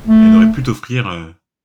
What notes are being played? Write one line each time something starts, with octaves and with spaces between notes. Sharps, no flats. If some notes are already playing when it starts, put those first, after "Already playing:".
A3